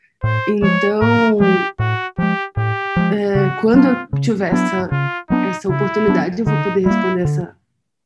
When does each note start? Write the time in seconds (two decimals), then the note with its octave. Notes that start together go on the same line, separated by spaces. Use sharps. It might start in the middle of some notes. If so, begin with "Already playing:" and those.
0.23 A2 C5
0.62 F3 G#3 C#5
1.01 A2 A#4
1.40 F3 G#3 G4
1.79 A2 F#4
2.18 F3 G#3 G4
2.57 A2 G4
2.96 F3 G#3
3.35 C#3 F#4
3.74 F#3 B3 D4 F4
4.13 C#3
4.52 F#3 B3 D4 E4
4.92 C#3 F4
5.30 F#3 B3 D4 D#4
5.69 C#3 E4
6.08 F#3 B3 D4
6.47 D3 D#4
6.86 G3 A#3 E4
7.25 D3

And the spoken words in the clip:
Então, é, quando eu tiver essa, essa oportunidade, eu vou poder responder essa,